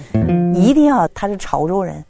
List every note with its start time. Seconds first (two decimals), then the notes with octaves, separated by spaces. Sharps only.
0.14 A2
0.22 E2
0.29 F3